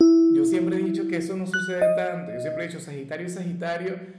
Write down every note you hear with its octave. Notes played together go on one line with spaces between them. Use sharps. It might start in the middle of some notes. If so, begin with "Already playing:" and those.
E4
F#6
D#5